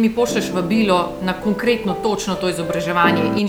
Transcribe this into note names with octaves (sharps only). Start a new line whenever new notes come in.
D5
D3 G3 C4 E4 C5
A4
B4
D5
B4
A4
G4
G4
D5
C5
D5
A2 G3 C4 E4